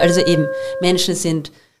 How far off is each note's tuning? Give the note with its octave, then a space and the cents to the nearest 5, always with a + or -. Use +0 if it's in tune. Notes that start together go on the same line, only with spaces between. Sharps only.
C5 +40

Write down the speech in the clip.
Also eben, Menschen sind